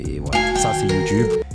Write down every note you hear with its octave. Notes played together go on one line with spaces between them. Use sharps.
F2
A3 F#4 F5 G#5
D#3 E3 G5
A#4
F#3 A4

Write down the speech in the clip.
Et voilà. Ça, c'est YouTube.